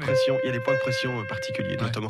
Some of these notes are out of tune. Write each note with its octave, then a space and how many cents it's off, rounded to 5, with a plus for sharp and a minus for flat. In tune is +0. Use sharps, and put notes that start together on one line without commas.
C5 -10
C5 +15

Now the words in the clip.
de pression. Il y a des points de pression euh, particuliers, Ouais. notamment